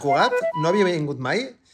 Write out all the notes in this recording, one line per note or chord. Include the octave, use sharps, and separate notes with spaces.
F5
B5
B4
E5
B5